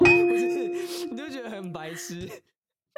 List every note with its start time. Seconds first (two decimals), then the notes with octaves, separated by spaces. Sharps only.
0.01 F4 D#7